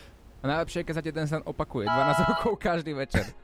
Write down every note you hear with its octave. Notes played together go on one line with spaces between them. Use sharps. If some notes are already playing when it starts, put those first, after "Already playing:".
E5 G#5 B5 E6 F6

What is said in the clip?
A najlepšie je, keď sa ti ten sen opakuje 12 rokov každý večer.